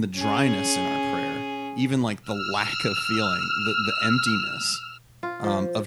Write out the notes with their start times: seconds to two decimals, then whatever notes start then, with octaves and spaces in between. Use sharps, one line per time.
0.16 C#4 G#4
2.22 E6 F6
5.23 F4
5.44 F3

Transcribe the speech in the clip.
the dryness in our prayer, even like the lack of feeling, the the emptiness um, of